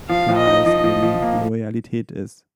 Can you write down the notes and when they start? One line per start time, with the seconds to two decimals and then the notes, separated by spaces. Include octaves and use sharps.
0.09 F3 F5
0.29 F3
0.37 D#5
0.46 D#4
0.66 F3 D#5
0.84 F3
1.03 F3
1.22 A#3